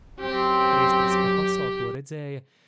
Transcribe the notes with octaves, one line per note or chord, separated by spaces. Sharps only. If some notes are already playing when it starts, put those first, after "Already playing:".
F#2 C4 G4